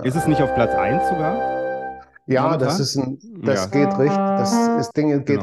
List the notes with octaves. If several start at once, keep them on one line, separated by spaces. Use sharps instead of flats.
C2 G5
G3
G3
A#3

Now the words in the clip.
Ist es nicht auf Platz 1 sogar? Ja, das ist ein, das ja. geht richtig, das ist Ding geht genau.